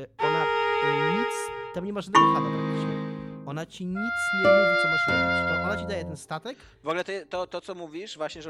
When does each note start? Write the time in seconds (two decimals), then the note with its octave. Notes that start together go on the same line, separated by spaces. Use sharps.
0.19 G#4 A#4
2.15 D#3 G#3 C4 E4 B5 C#6
3.97 F5
4.44 F4 D5
5.08 F2